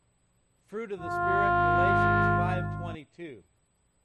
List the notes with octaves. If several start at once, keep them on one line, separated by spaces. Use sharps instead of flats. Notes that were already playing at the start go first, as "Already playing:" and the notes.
G#1 F4